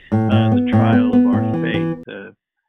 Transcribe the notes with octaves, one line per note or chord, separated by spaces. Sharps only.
A2
A2
B3
A2
B3
B3
A2
E3
E3